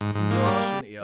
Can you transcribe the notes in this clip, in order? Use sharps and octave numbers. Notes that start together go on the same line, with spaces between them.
G#2
G#2
A#3
G3